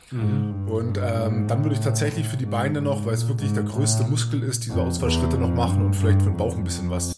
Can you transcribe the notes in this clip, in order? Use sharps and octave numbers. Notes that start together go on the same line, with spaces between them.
G#2
G2
G2
G#2
A2
A2
G#2
G#2
A#2
G#2
A2
A#2
F2
E2
F2
G2
G2
F2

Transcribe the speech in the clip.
Mhm. Und ähm, dann würde ich tatsächlich für die Beine noch, weil es wirklich der größte Muskel ist, diese Ausfallschritte noch machen und vielleicht für den Bauch ein bisschen was.